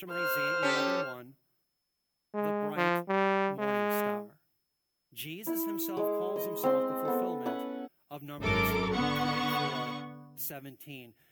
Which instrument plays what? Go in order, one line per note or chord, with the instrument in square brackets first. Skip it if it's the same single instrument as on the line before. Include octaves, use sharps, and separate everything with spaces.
[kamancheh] C5 F6
[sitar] C#4 G4 A4
[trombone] G#3
F3
G3
G#3
[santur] E4
G#3
D#5
C4 C6
B3 A4
C#4 B4 E5 F#5
[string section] G#1 F#2 A4 A#4 D6
D3 B3 F#5 C#6